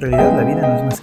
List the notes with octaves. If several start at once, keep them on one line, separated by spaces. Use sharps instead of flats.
E5
C#3 G#3 B3 D#5 G5
D#5 G5